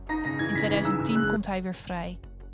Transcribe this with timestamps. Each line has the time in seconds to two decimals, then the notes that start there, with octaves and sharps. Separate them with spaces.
0.09 D#4 A#6
0.25 C#3 A#6
0.39 E3 G#6
0.55 C#3 B6
0.70 E3 B6
0.85 D#4 E6
1.00 C#3 E6
1.15 G#3 F#6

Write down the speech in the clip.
In 2010 komt hij weer vrij.